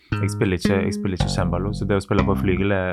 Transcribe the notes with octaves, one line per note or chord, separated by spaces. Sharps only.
G#2
G#3
F#1
C2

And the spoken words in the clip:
jeg spiller ikke, jeg spiller ikke cembalo, så det å spille på flygel